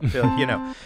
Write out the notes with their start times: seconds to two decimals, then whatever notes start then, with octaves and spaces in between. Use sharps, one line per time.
0.23 C4 A5